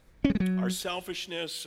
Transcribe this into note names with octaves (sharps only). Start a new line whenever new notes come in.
C#4
G3
G#3
F#3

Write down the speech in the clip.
Our selfishness,